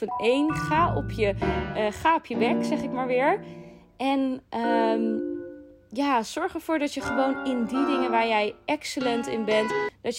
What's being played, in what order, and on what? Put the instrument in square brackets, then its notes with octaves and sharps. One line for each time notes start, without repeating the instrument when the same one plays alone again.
[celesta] F#5 B5
[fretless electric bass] D3 E3 [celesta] D6 F#6 E7
[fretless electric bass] A#1 A2 G3
[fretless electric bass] D2 [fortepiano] F#3 G3 [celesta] D#5 F5
[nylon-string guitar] E3 F3 A#3 D4 F#4
[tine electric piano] D4 F4 C5 F#6
[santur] G3 D4 F5 [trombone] C#4
[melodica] A#3 G5 E6 [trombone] B3 [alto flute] F4
[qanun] C#4
B4
G#4